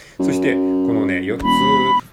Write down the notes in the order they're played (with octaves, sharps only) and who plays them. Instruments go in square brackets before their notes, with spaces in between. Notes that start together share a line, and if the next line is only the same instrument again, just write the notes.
[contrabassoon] F#2
[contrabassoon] E1 [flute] B5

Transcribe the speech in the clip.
そして、このね、4つ